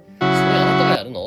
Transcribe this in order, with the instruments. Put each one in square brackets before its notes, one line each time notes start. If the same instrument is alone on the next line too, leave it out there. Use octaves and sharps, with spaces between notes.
[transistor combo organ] C#3 F#3 E4 F#4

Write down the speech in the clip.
それあなたがやるの？